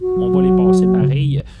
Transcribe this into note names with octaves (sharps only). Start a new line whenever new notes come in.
G#1 F#4
F#3
F#3
F#3
F#3
A#3
C#3